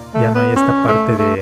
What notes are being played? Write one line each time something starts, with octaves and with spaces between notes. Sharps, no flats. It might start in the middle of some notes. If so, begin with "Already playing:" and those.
A3
B3
C#4
A3
A3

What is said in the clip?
ya no hay esta parte de